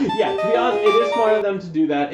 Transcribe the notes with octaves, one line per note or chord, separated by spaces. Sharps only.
A5
G4
D#5
F4
G#4
D6
D5
A#5
G#4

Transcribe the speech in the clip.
Yeah, to be honest, it is smart of them to do that.